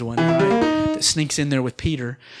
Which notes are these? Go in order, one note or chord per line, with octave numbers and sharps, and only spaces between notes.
E3
E4
G3
A#3
D#4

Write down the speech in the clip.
one, right? That sneaks in there with Peter.